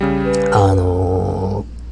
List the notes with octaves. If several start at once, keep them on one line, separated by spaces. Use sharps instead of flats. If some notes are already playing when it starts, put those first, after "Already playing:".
C#3 G3
B4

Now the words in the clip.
あのー